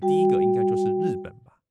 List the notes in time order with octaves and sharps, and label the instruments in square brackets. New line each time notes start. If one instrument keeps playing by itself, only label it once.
[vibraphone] G3 F#4 G5